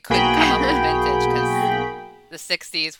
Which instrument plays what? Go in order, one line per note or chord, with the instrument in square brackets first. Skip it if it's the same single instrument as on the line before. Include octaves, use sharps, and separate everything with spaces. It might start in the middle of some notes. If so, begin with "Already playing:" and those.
[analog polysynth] B1 A#3 F#4 G#4 G5 B5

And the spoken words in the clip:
couldn't come up with vintage because the '60s